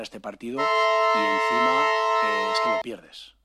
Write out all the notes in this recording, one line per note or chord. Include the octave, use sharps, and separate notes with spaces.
A4 E5 A#5 C6